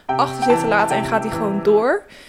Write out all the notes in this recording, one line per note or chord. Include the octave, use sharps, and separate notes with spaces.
C3 G5
G5
E3 A5
A5
C3 G5
E3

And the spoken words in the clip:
achter zich te laten en gaat hij gewoon door.